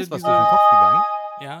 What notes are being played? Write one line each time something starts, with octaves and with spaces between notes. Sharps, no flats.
D#5 G#5